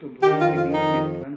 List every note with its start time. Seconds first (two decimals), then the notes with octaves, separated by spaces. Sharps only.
0.21 D#3 G4
0.39 F4
0.45 F2
0.56 F4
0.67 D#3
0.72 D#4
0.89 F2